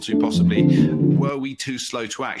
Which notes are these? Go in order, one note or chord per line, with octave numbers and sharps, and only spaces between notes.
A3 D4
F2
D3 F3 C4
D#2
D3 F3